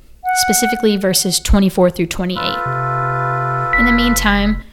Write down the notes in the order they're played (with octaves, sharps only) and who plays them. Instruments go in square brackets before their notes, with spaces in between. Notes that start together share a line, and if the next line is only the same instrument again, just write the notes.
[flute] F#5
[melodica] F4 A4 B4
[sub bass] C3
[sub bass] F1 [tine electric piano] B6